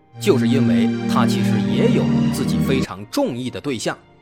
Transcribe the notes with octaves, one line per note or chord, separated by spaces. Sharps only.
A#2 A#3 G5
A#2 G3 A#3
G#5
D#2 C#3 G3 A#3 A#5
B5
E2 D#3 G3 A#3 C#6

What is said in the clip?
就是因为他其实也有自己非常中意的对象，